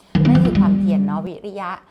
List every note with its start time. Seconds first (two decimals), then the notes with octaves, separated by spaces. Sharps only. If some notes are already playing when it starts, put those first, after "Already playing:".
0.15 D#3
0.25 B3
0.35 F3
0.45 F4
0.55 G3